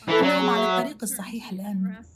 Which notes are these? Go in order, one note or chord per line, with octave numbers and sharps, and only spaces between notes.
E3 A4
F#3 D5
G#4
E5
C#5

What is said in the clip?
إنهم على الطريق الصحيح الآن.